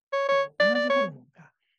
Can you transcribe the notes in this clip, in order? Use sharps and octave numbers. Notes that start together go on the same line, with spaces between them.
C#5
C#5
D5
D5
C#5